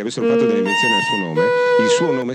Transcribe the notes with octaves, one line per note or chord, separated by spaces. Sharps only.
A#3
A#5
B4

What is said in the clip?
avessero fatto delle invenzioni al suo nome, il suo nome